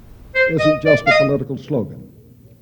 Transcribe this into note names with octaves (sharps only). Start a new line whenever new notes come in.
C5
D#5
D5
F5
D#5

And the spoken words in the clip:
isn't just a political slogan.